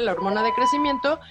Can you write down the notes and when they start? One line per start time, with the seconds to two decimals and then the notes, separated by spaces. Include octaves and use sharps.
0.11 B4
0.18 B5
0.24 G5
0.30 D#5
0.36 B5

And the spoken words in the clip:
la hormona de crecimiento